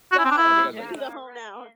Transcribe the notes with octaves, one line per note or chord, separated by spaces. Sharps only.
F#4
E4
C4
D4
E4